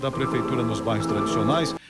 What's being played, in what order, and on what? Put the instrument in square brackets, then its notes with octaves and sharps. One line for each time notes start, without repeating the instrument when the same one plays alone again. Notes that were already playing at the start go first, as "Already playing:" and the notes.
Already playing: [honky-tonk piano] C4 C6
E3 D6
E6
A3 D6
E3
C4
E3
E6
A3 D6
E3
C4